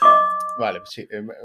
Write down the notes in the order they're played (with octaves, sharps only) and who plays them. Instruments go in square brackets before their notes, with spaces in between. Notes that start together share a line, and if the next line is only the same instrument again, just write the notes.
[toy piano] D#5 C#6 D6